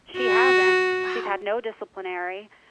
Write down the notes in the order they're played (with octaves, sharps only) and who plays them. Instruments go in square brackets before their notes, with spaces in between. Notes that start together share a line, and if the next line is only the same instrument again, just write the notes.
[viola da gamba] F#4